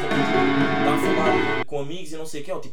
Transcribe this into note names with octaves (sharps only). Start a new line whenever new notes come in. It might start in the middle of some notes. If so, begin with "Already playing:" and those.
Already playing: C#2 F#4
C#3 A3
C#2 F#4
C#3 A3
A2
F#3 A3
A2 F#4